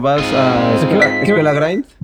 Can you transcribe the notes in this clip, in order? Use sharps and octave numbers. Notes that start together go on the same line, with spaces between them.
G#2 C4 F4 D#5
B6